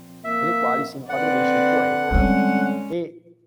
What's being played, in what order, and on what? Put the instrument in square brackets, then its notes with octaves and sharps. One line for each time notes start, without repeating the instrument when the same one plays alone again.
[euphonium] A#3 [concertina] E5
[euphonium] D3 [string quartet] C4 B4 D5 [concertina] F#5
[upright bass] G3 C4 [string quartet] G#3 C#4